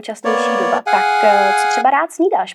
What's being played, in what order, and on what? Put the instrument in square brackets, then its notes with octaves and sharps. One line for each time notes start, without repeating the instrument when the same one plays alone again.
[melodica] A#3 B3 C#5 D5
G#4 F5 F#5 G#5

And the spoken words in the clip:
časnější doba, tak eh, co třeba rád snídáš?